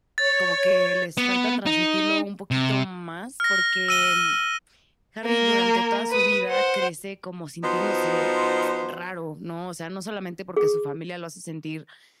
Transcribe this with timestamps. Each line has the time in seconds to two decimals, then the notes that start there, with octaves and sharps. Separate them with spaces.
0.18 C#5 A6
1.17 B3
1.66 D#4
2.51 C3
3.40 F6 A#6
3.88 E6 D#7 G7
5.24 A#3 A#4
6.10 B4 D#6
6.49 C5 F#5
7.63 F3 B3 D#4 F#4 C5
10.56 G#4